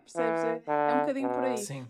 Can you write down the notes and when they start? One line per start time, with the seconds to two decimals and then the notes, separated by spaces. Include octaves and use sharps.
0.16 E3
0.68 D3
1.20 B2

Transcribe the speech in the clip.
Percebes? É, é um bocadinho por aí. Sim.